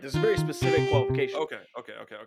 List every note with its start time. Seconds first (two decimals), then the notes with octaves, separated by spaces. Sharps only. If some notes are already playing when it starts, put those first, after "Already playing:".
0.14 D#3 F4
0.38 D#3
0.62 C3 G4
0.78 C3
0.93 A#2
1.10 C3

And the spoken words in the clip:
There's a very specific qualification. Okay, okay, okay, okay.